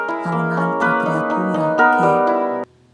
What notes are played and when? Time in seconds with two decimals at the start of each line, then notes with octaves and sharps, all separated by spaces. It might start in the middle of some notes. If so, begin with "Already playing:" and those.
Already playing: G#3 C#4 G#4 A#4
0.08 E4
0.32 A#3
0.57 C#4
0.81 A#3 B4
1.06 D#4
1.30 D#4
1.54 D#4
1.78 B3 A#4
2.03 G3
2.27 E4